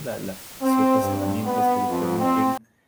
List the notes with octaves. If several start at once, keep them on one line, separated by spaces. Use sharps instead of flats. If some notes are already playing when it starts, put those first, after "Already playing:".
C4
G2
B3
F2
C4